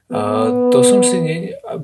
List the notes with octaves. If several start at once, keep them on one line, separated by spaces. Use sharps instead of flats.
B3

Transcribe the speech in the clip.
A to som si... Ne...